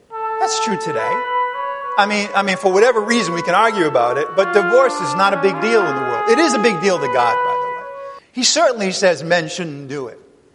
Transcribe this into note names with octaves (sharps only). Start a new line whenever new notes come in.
A4
A4
B4
B4
C#5
B4
C#5
B4
C#5
B4
A4
F#4
F4
D4
C#4
F4
G#4
B4
C#5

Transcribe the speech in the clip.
That's true today. I mean, I mean, for whatever reason, we can argue about it, but divorce is not a big deal in the world. It is a big deal to God, by the way. He certainly says men shouldn't do it.